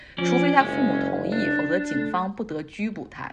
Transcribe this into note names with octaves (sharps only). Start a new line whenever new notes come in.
F3 C#4 D5
F#1 G#3 C#4
D4
A3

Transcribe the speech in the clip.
除非他父母同意，否则警方不得拘捕他。